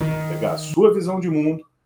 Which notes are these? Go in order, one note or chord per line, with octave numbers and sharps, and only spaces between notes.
D#3